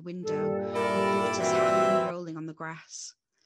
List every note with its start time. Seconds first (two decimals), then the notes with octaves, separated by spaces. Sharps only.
0.23 G2 A#2 G3 A4
0.74 E4 A4 A#4 D5
1.39 E3 C4 F#4 E5